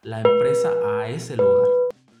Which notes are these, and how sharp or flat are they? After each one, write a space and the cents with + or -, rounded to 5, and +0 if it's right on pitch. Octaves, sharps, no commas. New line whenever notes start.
B4 -30
B4 +5